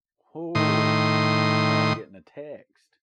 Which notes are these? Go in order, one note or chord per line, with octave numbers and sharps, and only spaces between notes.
A2 D#3 C6 D#6